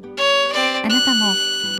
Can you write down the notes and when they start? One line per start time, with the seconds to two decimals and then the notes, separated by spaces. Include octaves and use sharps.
0.17 C#5
0.52 C4 D5
0.90 F#6